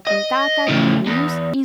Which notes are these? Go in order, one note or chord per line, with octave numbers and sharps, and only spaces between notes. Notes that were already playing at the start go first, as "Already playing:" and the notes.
D#5
A2 C#3
E2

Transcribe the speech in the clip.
puntata di News in